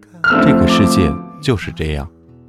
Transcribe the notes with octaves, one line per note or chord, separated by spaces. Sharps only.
F6
D3 F3 A3 C4 E6
D6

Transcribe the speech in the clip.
这个世界就是这样。